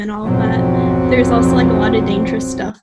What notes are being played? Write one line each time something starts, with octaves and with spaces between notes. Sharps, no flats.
B1 F2 G#2 F#3 C4